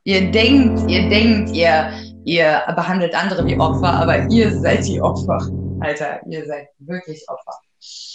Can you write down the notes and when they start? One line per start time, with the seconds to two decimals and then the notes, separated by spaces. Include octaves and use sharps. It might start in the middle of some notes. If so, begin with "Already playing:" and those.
0.11 F2 A3
3.40 F#1 F#2 C3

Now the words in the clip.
Ihr denkt, ihr denkt, ihr, ihr behandelt andere wie Opfer, aber ihr seid die Opfer. Alter, ihr seid wirklich Opfer.